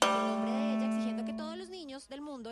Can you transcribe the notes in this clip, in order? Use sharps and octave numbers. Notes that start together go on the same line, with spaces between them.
G3 A3